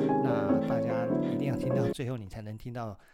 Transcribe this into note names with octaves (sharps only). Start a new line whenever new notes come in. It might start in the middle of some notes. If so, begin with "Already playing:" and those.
Already playing: C3 D#3 G#3 C#4
G#5
D5
E3 A3 C4 C#5
C#5
C5
D3 F#3 B3 E4
C5
F3 G#3 C#4 F4 C#5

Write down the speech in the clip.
那大家一定要听到最后，你才能听到